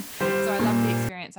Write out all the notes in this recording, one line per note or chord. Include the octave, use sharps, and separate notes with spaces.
G3 C5
A#2